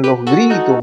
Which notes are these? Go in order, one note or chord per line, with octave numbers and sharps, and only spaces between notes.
G4 B4
F#4 A4
D#4 F#4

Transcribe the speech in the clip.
los gritos,